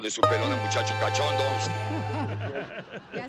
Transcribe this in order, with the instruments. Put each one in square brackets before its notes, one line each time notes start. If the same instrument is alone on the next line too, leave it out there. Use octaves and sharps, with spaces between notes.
[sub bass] G#2 [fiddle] G4 A4 [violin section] C5 G5 [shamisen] D#5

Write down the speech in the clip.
de su pelona, muchacho cachondo. Ya